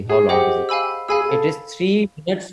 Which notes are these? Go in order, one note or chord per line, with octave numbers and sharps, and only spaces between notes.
G#4
G4 G#4 C5 D#5 F#5
F5 G#5 B5 E6
G#4 F5 G#5 B5 E6
G#4
A4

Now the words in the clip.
how long is it? It is 3 minutes